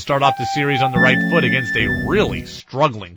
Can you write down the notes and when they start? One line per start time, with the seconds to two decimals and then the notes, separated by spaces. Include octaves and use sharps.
0.24 G5
0.96 F3 A3 C#4 A6
1.80 E1 C2 B2